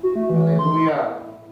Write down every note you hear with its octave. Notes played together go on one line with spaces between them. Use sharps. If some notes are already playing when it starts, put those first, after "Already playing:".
F#4
A3
E3
C6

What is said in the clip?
Aleluia.